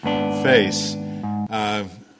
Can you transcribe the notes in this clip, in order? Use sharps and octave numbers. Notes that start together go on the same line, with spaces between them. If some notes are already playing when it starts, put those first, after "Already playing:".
D#2 G#2 B3 D4
G#2